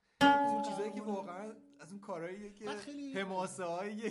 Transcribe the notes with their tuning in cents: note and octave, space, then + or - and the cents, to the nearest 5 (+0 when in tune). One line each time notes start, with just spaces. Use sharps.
C#4 +40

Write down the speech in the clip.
فکر کن از اون یه چیزایی که واقعا از اون کارهاییه که خیلی- حماسه هایی